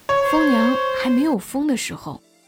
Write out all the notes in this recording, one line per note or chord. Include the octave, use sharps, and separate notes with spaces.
C#5
C5